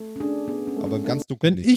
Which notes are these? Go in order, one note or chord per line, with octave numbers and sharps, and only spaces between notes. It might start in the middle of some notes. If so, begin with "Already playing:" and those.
Already playing: A3
C#4
D4 G#4
B3 G#4
C#4
A3
C#4
A3 D4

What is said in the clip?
Aber im ganz Dunkeln Wenn nicht.